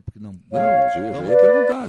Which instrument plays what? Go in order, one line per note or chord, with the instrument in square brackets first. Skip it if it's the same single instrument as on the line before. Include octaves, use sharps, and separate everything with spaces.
[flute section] C#5 F5
B4 D5